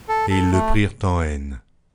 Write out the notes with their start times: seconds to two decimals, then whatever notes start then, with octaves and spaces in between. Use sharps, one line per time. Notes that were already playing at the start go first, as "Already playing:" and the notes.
0.09 A4
0.30 A4
0.52 A3